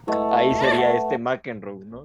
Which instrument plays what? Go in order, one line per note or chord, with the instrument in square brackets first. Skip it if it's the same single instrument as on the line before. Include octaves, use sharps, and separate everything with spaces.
[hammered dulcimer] A3 [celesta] E4 B4 D#5 F#5
[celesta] B4 F#5 C#6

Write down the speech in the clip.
Ahí sería este McEnroe, ¿no?